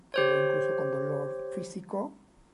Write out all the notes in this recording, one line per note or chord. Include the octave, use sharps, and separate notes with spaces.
G4 C5 C#5